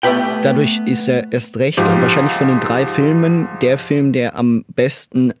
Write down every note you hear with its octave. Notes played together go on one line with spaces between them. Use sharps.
A3 B3 G4 B4 G5
G#2 F3 G4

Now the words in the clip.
Dadurch ist er erst recht wahrscheinlich von den drei Filmen der Film, der am besten